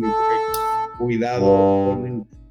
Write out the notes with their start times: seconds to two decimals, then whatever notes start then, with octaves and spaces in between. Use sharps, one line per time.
0.02 A4
1.34 G2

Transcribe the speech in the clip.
dijo que cuidado con